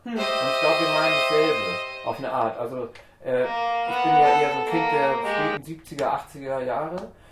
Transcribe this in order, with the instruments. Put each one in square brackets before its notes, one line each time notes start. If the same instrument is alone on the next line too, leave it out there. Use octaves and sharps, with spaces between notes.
[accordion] G4 E5 [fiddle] C5 D#5
[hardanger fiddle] A#3
B3 F#5
A4
A#3
G#3 G4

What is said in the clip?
Hm. Und ich glaube, wir meinen dasselbe auf eine Art. Also äh, ich bin ja eher so ein Kind der späten 70er, 80er Jahre.